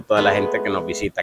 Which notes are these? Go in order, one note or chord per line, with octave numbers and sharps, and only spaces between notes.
G#3 A3 B3 B4